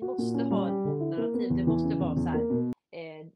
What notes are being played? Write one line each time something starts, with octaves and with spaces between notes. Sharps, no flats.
F#4
A#2
C#4
G3
G4
D3
E4
A#3
B3
E2
E3
C#3
E2
E2
A#3
B2